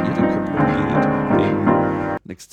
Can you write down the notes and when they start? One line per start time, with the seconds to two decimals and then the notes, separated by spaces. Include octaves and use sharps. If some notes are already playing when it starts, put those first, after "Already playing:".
Already playing: G2 F3 C4 D#4
0.19 G2 F3 C4 D#4
0.57 D#2 D3 G#3 C4
0.94 D#2 D3 G#3 C4
1.30 G2 D#3 G3 C4 F4
1.67 G2 D#3 G3 C4 F4